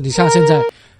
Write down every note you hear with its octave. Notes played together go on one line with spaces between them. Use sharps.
A#4